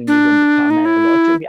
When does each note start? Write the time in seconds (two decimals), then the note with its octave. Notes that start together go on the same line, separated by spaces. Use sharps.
0.07 D4
0.70 D#4
0.85 E4